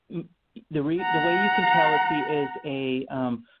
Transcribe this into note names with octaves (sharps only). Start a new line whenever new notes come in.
F#5 A#5